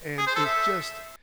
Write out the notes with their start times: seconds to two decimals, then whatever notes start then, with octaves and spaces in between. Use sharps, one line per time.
0.18 G#4
0.27 C5
0.36 A4
0.45 E5